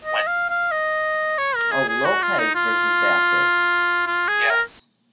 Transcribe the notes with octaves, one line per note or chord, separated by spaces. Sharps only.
D#5
F5
F5
D#5
C#5
A#4
G#4
G#4
F#4
F4
D#4
F4
F4
G#4
A#4